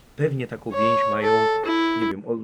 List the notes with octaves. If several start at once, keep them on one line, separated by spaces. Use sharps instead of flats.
C#5
A4
E4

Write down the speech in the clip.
Pewnie taką więź mają, nie wiem,